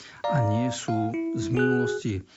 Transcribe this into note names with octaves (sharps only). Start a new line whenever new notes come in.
D5 F5 A#5
F5
E4
F#4 G#4 F#6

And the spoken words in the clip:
a nie sú z minulosti